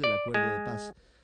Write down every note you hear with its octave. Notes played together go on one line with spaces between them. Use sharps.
D5
G#3